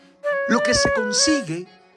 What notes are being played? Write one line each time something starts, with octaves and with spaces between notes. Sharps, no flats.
D5
C#5
D5
C#5
B4
C#5